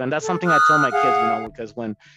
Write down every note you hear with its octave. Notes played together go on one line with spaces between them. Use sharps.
A4
D#6 F6 F#6
G#4 F5 F#5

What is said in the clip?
And that's something i tell my kids you know because when